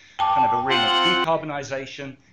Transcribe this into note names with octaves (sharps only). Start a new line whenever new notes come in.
G5 A5 D6
C4 F4 F#5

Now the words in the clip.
kind of arena. Decarbonisation,